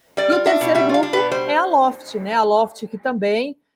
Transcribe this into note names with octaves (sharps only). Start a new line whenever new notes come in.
G3 D5
F4
D4 E5
B2
G3 E5
F4 F5
D4
B2 B4
G3 C5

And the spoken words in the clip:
E o terceiro grupo é a Loft, né? A Loft que também